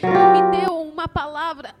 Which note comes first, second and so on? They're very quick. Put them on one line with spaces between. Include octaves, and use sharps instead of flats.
F#3 A#4 F4 G4